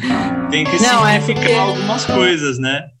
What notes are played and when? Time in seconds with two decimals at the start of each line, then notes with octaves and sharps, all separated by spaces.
0.10 A#1 F#2 C4
0.65 D4 C#5
0.99 D3
1.36 B3 D4
1.75 A2 G#3
2.09 B3 D#5